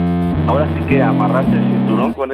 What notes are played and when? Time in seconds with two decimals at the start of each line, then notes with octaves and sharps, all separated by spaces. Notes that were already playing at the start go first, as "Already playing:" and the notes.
Already playing: F2 F3 C4
0.34 F2 D#3 A#3
0.90 C3 F3 C4
1.47 C3 G3 A#3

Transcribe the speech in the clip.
ahora sí que amarraste el cinturón con